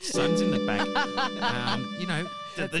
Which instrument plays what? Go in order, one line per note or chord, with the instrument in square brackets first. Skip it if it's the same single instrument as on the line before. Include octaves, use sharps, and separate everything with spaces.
[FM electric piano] F3 G3 G#3 [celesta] D4 F#4 B4 [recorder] D5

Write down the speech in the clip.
sons in the back um, you know the, That's the